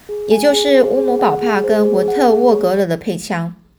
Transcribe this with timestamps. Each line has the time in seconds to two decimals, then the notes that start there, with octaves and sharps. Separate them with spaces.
0.09 G#4
0.31 G#5
0.53 G#4
0.75 C5
0.97 G#4
1.19 F#5
1.42 G#4
1.64 C5
1.85 G#4
2.08 F#5
2.29 G#4
2.52 C#5